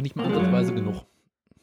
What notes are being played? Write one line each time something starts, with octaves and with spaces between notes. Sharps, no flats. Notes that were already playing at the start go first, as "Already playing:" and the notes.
A#3
F3
G#3
F4
F#3